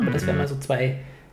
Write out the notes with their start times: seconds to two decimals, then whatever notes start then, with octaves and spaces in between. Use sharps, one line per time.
0.02 C#3
0.08 B2
0.15 E2
0.22 F#2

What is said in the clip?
Aber das wären mal so zwei